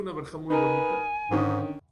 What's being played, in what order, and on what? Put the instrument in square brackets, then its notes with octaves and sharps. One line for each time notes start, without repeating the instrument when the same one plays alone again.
[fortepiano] D#4 A#4 [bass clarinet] B4 [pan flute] G#5
[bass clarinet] G#2 [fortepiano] D3 D#3 C#4